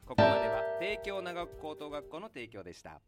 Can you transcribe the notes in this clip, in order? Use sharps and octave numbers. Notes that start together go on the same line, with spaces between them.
G4 A#4 D5 E5 A5